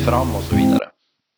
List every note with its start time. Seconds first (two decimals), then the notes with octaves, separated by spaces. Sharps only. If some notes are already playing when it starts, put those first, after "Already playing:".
Already playing: E2 C#3 E3
0.51 G#2 E3 C4